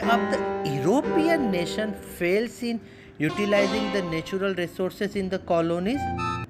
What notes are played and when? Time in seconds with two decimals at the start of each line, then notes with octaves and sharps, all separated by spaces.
0.02 G3 G#3
0.34 G3
1.02 D#3 G3 B4
3.29 F4
3.55 A3 C4 D#4
5.94 F2 A#2 G5
6.18 A5 D#6 E6